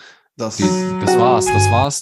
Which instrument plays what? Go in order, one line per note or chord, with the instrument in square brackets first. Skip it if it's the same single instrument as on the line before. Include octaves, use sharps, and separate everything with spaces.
[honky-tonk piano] F#3
[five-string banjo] F#4
[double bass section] G1 G2 [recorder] G#5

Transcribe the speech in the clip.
Das, das, die, das ja. war's. Das war's.